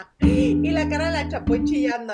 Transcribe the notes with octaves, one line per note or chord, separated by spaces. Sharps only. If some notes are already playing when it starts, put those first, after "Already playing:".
E2 D4
D4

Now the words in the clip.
y la cara la chapó chillando.